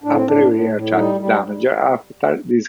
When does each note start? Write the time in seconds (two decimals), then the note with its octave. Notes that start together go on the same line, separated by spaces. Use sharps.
0.04 A2 D4
0.15 C4
0.27 A2 D4
0.50 A2
0.74 A2
0.97 G3 D#4
1.21 G3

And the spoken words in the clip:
upper urinary tract damage after this